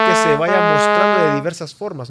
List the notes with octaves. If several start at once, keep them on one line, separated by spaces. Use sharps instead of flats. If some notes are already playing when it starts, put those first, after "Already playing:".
Already playing: A3
G#3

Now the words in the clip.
que se vaya mostrando de diversas formas,